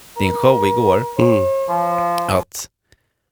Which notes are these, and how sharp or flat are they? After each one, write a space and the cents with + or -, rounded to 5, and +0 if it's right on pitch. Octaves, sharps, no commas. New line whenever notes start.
A#4 +35
C#5 -45
F3 -20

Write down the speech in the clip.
din show igår, mm. Att